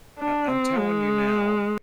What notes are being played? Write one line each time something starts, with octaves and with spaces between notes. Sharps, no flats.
D4
C4
G#3